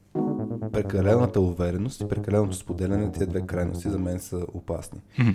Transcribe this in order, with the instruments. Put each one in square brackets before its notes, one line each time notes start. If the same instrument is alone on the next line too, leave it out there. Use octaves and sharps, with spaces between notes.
[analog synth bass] D#3 [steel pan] G#3 B3 D#4 F#4
[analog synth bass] D3
A2
A#2
A2
G2
G2
G2
[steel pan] F4 A4 C#5
[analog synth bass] G#2 [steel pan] D#4 G#4 C5
[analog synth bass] G#2
G#2
F#2
F2
[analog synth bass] E2 [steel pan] D4 F4 A#4 C#5 F#5
[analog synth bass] F2
E2
E2
F#2
E2
F2
F2
[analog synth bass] E2 [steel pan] D#4 G#4 C5 F5